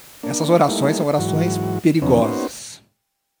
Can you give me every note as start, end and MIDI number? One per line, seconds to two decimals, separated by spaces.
0.23 0.55 58
0.23 0.55 62
0.68 1.03 55
0.68 1.03 57
0.68 1.03 58
0.68 1.03 63
0.68 1.03 64
1.19 1.79 44
1.19 1.79 52
1.19 1.79 54
1.19 1.79 66
2.02 2.20 40
2.02 2.20 49
2.02 2.20 53
2.02 2.20 59
2.02 2.20 61
2.02 2.20 63
2.22 2.47 58
2.22 2.47 59
2.22 2.47 61
2.22 2.47 63
2.22 2.47 66
2.22 2.47 72